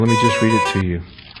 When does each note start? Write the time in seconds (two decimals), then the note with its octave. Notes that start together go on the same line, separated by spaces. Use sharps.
0.08 B4
0.24 B4
0.29 C#5
0.49 B4
0.65 G4